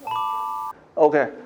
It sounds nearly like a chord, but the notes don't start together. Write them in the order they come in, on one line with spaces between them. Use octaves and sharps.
A5 B5 D6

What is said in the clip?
OK，